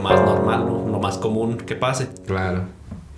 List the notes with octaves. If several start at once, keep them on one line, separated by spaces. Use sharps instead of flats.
F#2 C#3 C5 D5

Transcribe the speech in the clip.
más normal, ¿no? Lo más común que pase. Claro.